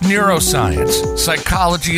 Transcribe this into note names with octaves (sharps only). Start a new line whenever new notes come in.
F#3
F#4
C#4
A4